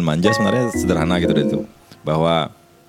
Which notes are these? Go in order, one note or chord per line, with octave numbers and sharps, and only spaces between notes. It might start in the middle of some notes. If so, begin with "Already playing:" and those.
C#5 G#5 C#6 A#6
E2 B3 D#4 F4 B6
G#3 A3 D#4 F4 A#4 C5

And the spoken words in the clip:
Manja sebenarnya sederhana gitu deh itu. Bahwa